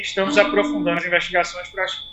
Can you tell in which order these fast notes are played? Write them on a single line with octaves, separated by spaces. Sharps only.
A#3 D4 D#4 B3